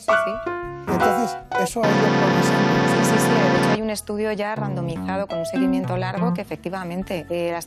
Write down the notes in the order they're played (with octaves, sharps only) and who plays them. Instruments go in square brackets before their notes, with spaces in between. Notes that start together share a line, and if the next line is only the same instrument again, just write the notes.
[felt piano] E5 C#6 D6 F6 F#6
F4
E2 G#2
F#4 B4 F5 G5 E6
B4 F#5
[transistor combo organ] C#3 F3 G3 A3 B3
[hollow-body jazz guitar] C#2
F#2
E5
C4
B2
F3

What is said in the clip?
Sí, sí, sí. Y entonces, ¿eso ha ido progresando? Sí, sí, sí. De hecho, hay un estudio ya randomizado con un seguimiento largo que efectivamente eh, las